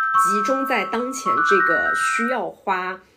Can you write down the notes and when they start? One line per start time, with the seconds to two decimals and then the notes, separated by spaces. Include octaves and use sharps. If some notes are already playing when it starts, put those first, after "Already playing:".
Already playing: E6 G6
0.14 C#6 E6
1.26 C#6 E6
1.37 D6 F#6
1.49 E6 G6
1.60 F#6 A#6
1.70 F#6 A#6
1.86 E6 G6
2.00 E6 G6
2.15 F#6 A#6